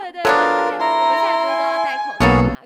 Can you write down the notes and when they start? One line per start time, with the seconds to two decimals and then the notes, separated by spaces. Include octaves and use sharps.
0.25 F#3 B3 D4 F4 A4 A#4
0.80 E4 A#5 C6
1.49 G#5
2.20 B1 A3 A#3 C#4 F#4 G#4 A4 B4